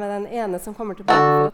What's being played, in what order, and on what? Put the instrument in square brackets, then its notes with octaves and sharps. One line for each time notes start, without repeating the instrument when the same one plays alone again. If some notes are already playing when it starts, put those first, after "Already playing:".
[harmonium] D3 [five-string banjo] F#4 A4